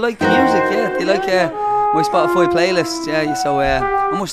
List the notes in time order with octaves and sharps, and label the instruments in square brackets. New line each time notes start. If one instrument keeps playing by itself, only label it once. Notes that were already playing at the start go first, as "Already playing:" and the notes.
[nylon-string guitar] D#4 E4 A#4 [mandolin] F#4 G5 [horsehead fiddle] C5
[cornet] G#4
F4
E4
F#5
G4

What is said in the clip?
like the music. Yeah, they like Yeah, uh, my Spotify playlists. Yeah. So uh, I must